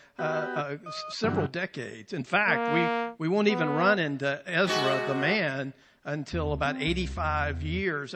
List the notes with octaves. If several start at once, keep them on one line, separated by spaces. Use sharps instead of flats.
B3 F#4 G4
D#5
G2 D3 E3 F#3
A#3
B3
C3 G#3 F#4
E2
D2
C4
C2
E2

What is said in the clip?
uh, uh, several decades. In fact, we, we won't even run into Ezra, the man, until about 85 years